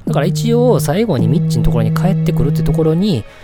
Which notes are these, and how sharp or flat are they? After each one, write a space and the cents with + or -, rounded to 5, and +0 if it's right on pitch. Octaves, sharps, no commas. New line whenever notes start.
D#3 -35
D#3 +45